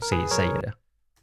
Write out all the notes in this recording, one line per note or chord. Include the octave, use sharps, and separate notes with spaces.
A#4
A#2 G#4 B4
F#3 A#4 C#5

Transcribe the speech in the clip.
säger det.